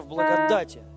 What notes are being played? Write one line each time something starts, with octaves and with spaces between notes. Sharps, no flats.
D#4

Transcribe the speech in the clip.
в благодати,